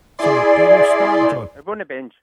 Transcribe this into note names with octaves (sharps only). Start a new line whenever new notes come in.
E4 G#4 D5 C6